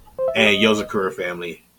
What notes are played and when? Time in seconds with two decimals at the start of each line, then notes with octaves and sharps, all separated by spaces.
0.19 C5
0.28 E5
0.37 G4
0.46 D#5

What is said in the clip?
and Yozakura family.